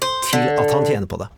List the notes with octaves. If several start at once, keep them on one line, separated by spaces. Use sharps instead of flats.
C5
D3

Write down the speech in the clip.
til at han tjener på det.